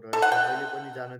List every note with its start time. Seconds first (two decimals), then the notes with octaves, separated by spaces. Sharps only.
0.13 A4
0.22 F#5
0.32 G5